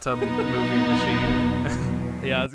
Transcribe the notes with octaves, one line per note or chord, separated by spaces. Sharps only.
E2 B2 F#3 B3 D#4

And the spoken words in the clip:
tub movie machine, Yeah, I was